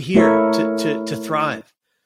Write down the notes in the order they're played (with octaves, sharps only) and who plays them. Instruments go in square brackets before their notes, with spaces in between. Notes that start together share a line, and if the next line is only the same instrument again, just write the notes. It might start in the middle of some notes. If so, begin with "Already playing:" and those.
[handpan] A3 A#3 E4 A#4 C#5 E5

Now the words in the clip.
here to to to thrive.